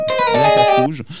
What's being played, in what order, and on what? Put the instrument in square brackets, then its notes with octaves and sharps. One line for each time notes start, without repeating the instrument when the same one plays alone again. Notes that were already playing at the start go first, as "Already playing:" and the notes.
Already playing: [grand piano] D#5
[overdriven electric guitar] C5
B4
A#4
[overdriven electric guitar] A4 [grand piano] D5
[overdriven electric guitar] G#4 [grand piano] D#5
[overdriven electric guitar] G#4
G4